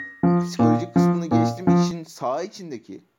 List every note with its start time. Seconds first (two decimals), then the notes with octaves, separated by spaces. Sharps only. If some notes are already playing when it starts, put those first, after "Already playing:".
Already playing: A#6
0.23 F3
0.59 A#2
0.96 F3
1.31 A#2
1.67 F3